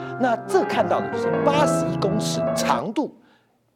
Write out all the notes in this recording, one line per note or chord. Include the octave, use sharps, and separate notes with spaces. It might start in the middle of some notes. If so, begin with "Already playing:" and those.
Already playing: C3 F4
G3
G3 G#4
G4
G#2 F4
G4
G#2
A#3 A#4
E3 C5
C#4 C#5
E2 E4 E5
C#3
E2
A#2 E5
C#5
A#2 C5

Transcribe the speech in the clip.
那这看到的就是八十一公尺长度。